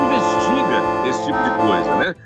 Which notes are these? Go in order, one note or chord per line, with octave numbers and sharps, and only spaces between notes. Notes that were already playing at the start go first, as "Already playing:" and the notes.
Already playing: A2 F3 D4 F4
C4 D#4
D4 F4
D4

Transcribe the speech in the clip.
investiga esse tipo de coisa, né?